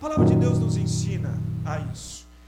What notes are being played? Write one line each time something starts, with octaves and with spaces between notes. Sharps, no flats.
F#2 A#2 D#3 F#3